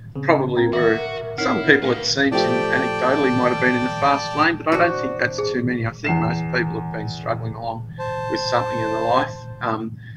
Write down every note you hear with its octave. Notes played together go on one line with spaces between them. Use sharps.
C#3 C4
C4 A#4 F5 G5 A#5 G#6
F#4 E5 D6
C4 D#4 E4 C#5 F#5 F6 C7
A3 B4 F5
F3 A3 G4 D5 G5 A5
E3 C4 D4 F#4
G#4
E2 C7 E7
C5 A5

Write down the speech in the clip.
probably were some people. It seems in anecdotally might have been in the fast lane, but I don't think that's too many. I think most people have been struggling along with something in their life. Um,